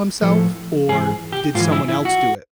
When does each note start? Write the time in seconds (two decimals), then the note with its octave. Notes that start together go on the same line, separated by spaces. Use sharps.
0.22 A2 F3 A4
0.89 G#2 G#4
0.92 E3
1.32 G4
1.55 G#2 F4
1.60 E3
1.72 E4
1.88 E4
2.05 F#4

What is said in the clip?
himself or did someone else do it